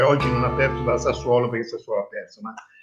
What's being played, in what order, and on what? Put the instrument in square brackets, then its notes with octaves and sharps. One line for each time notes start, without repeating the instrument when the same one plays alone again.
[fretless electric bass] C#2 [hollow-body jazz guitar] G#3 B3 B4 [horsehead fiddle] F4 A4 [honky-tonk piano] D6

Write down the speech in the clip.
oggi non ha perso dal Sassuolo perché il Sassuolo ha perso, ma